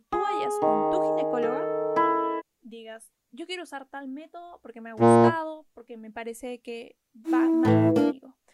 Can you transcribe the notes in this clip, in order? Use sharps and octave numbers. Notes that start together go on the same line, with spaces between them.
G#4
D#3
A4
E4
A#2
E4
A2 E3
A#3 D4